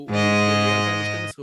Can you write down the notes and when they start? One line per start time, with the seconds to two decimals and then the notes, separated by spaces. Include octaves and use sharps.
0.10 G#2 G#3 D#5